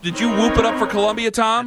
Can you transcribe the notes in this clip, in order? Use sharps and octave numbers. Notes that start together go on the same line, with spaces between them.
C4 D#4 A#4 B4 C#5